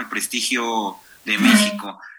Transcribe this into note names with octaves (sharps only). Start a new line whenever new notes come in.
G3
C4
A3
G#3